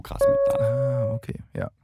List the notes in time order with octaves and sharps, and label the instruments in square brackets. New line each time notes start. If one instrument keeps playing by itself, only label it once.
[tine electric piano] C#5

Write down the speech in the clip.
krass mit nach. Ah, okay, ja.